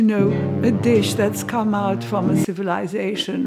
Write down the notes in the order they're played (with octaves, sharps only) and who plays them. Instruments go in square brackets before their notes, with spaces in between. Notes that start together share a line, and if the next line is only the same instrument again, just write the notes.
[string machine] G2 [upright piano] C#3 F3 G#3 C#4
[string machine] A2
A#2
[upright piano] D#3 G3